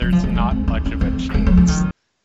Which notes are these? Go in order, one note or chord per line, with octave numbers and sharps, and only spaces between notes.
F#3
F3
G#3
G#3
C4
D#4
C#4
C4
G#3
F#3
F3
D#3